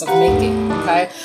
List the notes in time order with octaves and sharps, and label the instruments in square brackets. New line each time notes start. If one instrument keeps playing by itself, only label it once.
[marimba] G4 F5 A#5 [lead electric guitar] B4 [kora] F#5
[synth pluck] C#2 G2 [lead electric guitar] B2 A3
[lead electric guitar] E3 D#4 [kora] D4